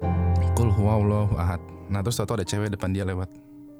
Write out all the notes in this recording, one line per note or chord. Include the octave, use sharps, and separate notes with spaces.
F2 C3 E3 E4 G5